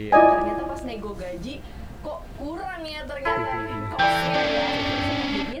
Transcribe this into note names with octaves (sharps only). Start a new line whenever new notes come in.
E4 F4 D5 D#5 G#5
E4 A4 B5
E3 D5 G5
C#4 D4 D5